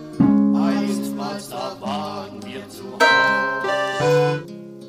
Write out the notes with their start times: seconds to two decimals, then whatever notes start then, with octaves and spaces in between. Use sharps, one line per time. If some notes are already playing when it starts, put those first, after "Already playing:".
0.20 G#3 C#4
3.00 A#4 C5 E5
3.64 G4 D5
4.00 D3 B4